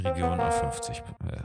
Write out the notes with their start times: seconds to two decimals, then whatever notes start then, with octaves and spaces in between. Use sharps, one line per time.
0.05 C4
0.22 B3
0.39 A#3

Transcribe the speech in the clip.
Regionen auf 50 äh,